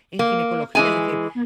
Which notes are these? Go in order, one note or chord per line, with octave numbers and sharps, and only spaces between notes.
A#3
E3 G#3 G#5